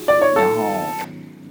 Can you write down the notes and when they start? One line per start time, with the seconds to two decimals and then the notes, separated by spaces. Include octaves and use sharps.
0.08 D5
0.22 C#5
0.36 A4